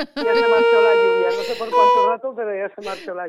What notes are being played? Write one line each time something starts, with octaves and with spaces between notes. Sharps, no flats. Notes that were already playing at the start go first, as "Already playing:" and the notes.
A#4
B4